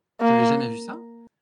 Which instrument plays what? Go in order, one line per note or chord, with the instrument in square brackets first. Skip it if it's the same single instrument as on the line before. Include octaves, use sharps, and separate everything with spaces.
[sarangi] A#3